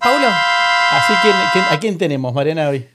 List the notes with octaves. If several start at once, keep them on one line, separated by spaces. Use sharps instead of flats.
F5 B5 C6 E6 G6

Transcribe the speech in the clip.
Paulo. Así que, ¿a quién tenemos, Mariana, hoy?